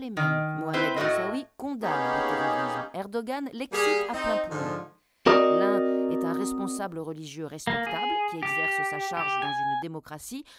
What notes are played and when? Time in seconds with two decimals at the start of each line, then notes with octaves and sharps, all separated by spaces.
0.17 D#3
0.73 C4 E4 B4 C5
0.96 A2 A3 F#4 B4 D#5
1.82 A#3 B3 C#4 D#4 G4 G#4
3.72 G3 A#3 G4 G#4
4.14 C4 D#4
4.50 G#2 D3 F3
5.26 C4 F#4 A#4 D5 D#5
7.67 A#3
7.87 G#4
8.43 G4
9.17 G4
9.42 G#5